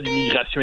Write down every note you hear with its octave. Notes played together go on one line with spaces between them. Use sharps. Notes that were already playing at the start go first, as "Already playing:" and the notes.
A#4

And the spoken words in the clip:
d'immigration